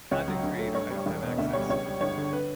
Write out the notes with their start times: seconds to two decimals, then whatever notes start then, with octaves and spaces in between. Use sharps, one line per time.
0.11 C#2 C#5
0.28 F#3
0.43 D2
0.59 A3
0.75 G2 C#5
0.90 G3
1.06 E1
1.23 B2
1.38 D2 E5
1.53 G3 C#5
1.70 C#2 C#5
1.86 G3
2.01 G1 C#5
2.17 D3
2.33 B4